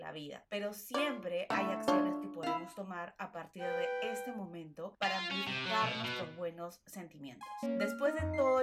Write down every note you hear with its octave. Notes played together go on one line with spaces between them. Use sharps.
F4 C#5 D5
D3 A3 E4 E5
D4 F4 A4 C#5
E4 F5
B4 G5
F4
C#4
C3
F#3
B2
B2
G#5 C6
A#3 C#4
F6
D#4
F2
C7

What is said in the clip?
la vida. Pero siempre hay acciones que podemos tomar a partir de este momento para amplificar nuestros buenos sentimientos. Después de todo